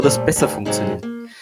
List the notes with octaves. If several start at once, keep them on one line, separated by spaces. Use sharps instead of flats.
A#2 G3 A3 C5 C#5
D2 G2 D#3 G#5
G#2 C3 F#3 G#3 D#4
A#3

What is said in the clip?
das besser funktioniert.